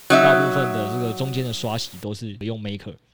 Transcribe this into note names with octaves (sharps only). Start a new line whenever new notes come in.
F#3 D#4 E5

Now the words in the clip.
大部分的这个中间的刷洗都是用 Maker。